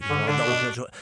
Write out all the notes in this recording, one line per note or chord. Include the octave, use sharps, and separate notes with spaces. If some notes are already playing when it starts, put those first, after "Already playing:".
Already playing: C#4
D3
D3 D4
B2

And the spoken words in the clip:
les voir. Donc, là, je,